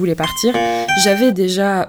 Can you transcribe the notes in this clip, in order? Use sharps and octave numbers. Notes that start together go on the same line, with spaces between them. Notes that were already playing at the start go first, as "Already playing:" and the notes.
C6
A#2
G5